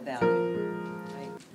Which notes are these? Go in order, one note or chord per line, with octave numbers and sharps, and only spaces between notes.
F3 A#4
G#3